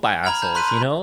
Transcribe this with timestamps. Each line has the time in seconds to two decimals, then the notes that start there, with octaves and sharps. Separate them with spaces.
0.24 A#5 B5 F6 G#6
0.42 A5 G6
0.55 B5 C6 F#6 B6 D#7
0.68 B5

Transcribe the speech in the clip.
by assholes you know?